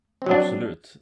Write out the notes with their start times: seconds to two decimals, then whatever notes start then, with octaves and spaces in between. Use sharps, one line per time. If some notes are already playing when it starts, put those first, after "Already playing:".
0.22 C4
0.26 F#3
0.31 D4